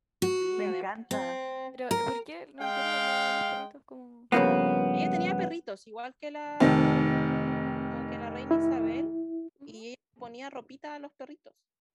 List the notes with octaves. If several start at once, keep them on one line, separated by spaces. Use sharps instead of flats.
F#4
C4
A#4
G#3 F5 G5
G2 C#3 E3 F3 A#3 B3
F1 D#3 C4
E4